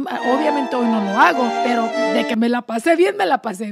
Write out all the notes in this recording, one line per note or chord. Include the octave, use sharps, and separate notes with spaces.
A#3 E4 G4 A#5
A5
A#3 E4 G4
G5
A#3 D4 G4 F5
D4 A4 E5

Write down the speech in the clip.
Obviamente hoy no lo hago, pero de que me la pasé bien, me la pasé